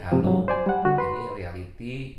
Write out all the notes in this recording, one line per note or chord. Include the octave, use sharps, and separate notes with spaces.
G#2 C3 F3
G2 F#3
C5 D5 G#5
G3 F#5
D3 F#4
B4 C6